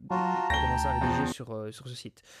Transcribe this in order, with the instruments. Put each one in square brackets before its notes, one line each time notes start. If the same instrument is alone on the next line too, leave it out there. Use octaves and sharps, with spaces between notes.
[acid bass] F#3 [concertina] F4 F#4 [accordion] A5 A#5
[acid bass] D2 [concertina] G5 [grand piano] A#6 G7
[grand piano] E2 F3